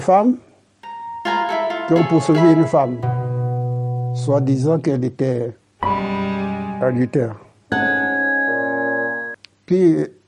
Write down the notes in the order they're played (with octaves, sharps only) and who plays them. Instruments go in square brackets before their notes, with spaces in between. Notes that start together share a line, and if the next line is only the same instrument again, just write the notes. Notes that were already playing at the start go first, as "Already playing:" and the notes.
[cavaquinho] A#5
F4 B4 G#5 A#5
E4 G#4 A4
F4
G#4 A4 C#5
G#4 E5 B5
[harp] B2
[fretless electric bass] F#2 B2 [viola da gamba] G3 [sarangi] G#3 [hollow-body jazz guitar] B5
[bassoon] G#2 [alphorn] C#4 [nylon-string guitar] D#5 F#5 A5 [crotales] G#6
[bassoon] A#2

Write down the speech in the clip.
femmes qui ont poursuivi une femme soit disant qu'elle était adultère. Puis,